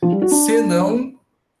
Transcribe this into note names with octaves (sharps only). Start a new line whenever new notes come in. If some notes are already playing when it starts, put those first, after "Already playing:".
F3
G3
F#4
D4